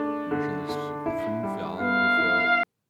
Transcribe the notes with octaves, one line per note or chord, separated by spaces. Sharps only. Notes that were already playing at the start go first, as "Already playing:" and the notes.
Already playing: A3 D4
D3
D3
E4
G3
B3 F5
E4